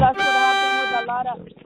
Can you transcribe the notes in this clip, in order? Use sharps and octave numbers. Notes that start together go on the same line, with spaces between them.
G4 G5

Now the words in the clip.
that's what happened with a lot of